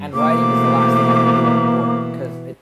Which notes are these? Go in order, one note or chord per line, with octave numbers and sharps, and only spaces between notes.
B2 E3 A3 A#3 C5 D6